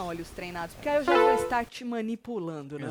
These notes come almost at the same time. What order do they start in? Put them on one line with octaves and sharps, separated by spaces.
F4 B4 A4